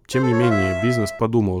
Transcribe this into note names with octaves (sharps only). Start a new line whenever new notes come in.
C5
A4
C#5
F4
E5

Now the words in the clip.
тем не менее, бизнес подумал,